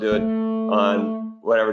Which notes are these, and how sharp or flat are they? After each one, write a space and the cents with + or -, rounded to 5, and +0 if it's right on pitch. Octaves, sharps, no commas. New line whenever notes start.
A3 +15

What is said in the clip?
do it on whatever